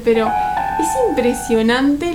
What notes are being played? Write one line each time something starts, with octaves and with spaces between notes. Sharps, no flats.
G5
F#5 G#5
G5 A5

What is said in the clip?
pero es impresionante